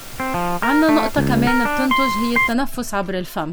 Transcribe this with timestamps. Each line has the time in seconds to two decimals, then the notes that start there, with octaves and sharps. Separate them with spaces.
0.20 C4
0.34 F3
0.63 A#4
0.89 A3
1.17 C#2
1.47 A#4
1.65 D4
1.91 C6
2.36 C6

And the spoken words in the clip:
عنا نقطة كمان بتنتج هي التنفس عبر الفم.